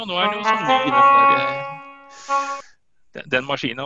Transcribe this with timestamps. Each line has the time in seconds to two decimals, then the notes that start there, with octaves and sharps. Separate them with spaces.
0.22 G#3
0.45 A3
0.68 C4
0.91 C#4
2.29 C#4